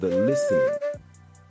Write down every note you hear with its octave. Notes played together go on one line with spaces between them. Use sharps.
C5
D5
C5
D5
D5